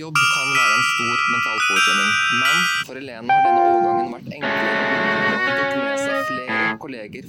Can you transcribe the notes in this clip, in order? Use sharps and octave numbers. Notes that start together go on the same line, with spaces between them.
D6 D#6 F6 D7 E7 F7
E6 B6 D#7
D#6 F#6 D#7
E6 G6 D7 F7
F6 B6 D#7 F#7
G5
F4
G#3 A3 C#4 F#4
C#4
D#5
A2 G#4